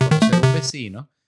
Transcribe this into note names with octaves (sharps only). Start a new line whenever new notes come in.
C3
D#3
A3
F3
C3